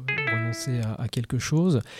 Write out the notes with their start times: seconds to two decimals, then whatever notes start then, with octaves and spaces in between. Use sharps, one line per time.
0.08 G#4
0.18 A4
0.27 E4